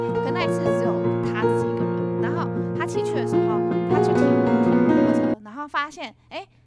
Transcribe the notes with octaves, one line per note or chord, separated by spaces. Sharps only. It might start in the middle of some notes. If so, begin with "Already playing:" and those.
Already playing: A#2 A#4
F3
A#4
A#2
C#5
F3
A#2 C#5
F3
A#2
A#2
A#2 A#4
A#2
F3
F3
A#2
F3
F3
F3
A#2 G#4
A#2
F3 F4
A#2
F3 F4
A#2 F#4
G#4
F3
B3
C#4
A#2
A#2 A#3
F3
B3
F3 D#4
C#4
A#2